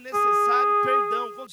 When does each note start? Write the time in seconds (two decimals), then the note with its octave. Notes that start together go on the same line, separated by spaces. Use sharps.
0.14 G#4